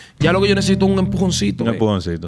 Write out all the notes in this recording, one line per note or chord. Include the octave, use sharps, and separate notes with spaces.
E2 B2 G3 G#3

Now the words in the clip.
Ya lo que yo necesito es un empujoncito. Un eh. empujoncito.